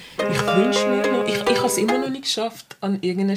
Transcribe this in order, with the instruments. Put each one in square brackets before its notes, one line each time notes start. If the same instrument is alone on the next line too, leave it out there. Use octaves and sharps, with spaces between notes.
[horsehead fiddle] G#3 [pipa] C5 D#5
[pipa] D5 F5
C5 D#5
G#4 C5
G4 B4
F4 G#4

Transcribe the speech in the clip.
ich, ich wünsche mir noch, ich, ich habe es immer noch nicht geschafft, an irgendeine